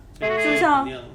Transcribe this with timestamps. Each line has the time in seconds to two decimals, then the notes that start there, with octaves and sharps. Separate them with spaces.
0.22 A3 G#4
0.30 F#4
0.37 G#4